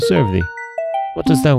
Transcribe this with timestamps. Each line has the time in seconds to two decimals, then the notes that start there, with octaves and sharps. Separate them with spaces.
0.02 A#4
0.16 A#5
0.41 F#6
0.57 B6
0.78 E5
0.94 G5
1.26 C4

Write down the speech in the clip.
serve thee. What dost thou